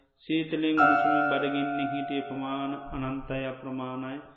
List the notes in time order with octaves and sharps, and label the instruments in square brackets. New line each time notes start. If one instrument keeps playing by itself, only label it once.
[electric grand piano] D5 F5 F#5 E6 F6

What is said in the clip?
සීතලෙන් උණුසුමින් බඩගින්න හිටිය ප්‍රමාණ අනන්තයි අප්‍රමාණයි